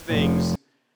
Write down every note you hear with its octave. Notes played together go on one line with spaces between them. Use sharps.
F1